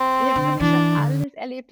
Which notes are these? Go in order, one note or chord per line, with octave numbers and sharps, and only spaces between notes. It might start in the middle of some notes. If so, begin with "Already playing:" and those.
Already playing: C4
D3
E3 D4
D3